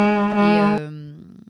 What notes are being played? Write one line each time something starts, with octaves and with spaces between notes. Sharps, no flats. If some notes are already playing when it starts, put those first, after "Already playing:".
Already playing: G#3
G#3